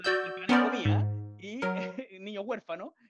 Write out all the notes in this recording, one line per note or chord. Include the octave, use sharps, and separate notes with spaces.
F#4 D5 E6 G6
B3 C#4 A#4 C5 D5
G#2
F#3 A#4